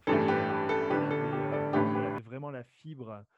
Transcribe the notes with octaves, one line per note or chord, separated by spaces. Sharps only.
A1 G2 E3 A3 A4
G4 B4
G4
A4
G1 G2 G3 D4 G4 B4
A4
G4
A4 D5
A1 A2 A3 D4 G4 B4
G4 B4